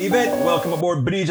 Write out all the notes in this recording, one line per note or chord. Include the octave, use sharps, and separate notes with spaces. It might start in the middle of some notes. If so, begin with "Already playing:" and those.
Already playing: D4
B3 G5
D5
B3 C#5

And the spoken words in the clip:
Yvette, welcome aboard Bridge.